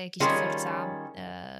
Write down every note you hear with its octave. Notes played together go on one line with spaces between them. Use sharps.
D#3 G3 C#4 F4 G#4 C#5